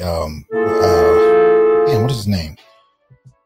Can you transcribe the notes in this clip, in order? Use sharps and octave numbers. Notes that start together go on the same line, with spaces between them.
A#3 E4 F4 G#4 A4